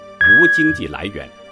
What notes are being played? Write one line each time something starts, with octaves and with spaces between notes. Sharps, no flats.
G#6